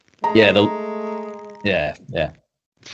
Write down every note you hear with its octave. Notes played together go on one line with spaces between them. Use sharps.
G#3 A3 A#5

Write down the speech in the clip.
yeah, the yeah, yeah.